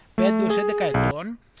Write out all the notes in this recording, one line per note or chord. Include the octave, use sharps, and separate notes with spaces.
A3
G#4
B1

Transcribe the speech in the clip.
5 11 ετών,